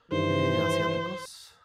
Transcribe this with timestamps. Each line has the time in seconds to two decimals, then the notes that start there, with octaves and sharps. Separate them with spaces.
0.11 G2 D#3 E3 C5